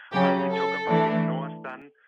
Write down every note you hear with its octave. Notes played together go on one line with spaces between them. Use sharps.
C#3 F#3 C#4 G4
A4
E3 A3 D4